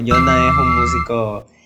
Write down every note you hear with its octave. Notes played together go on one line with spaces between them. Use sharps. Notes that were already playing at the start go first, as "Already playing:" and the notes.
D#2 E3 F3 D6 E6 C7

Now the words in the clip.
Jonah es un músico